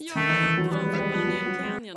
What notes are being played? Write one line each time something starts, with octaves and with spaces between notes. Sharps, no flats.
D#3 A3
E3
E3
F#3
G3 B3
G#3
G3
F3
F#3
F#3
G#3